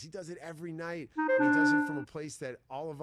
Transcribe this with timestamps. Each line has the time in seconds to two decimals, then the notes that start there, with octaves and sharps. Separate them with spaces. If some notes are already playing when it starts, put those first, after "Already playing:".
1.18 D#4
1.29 C5
1.39 D4